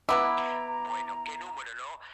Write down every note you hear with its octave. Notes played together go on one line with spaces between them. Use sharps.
E3 B3 E4 A#5 D6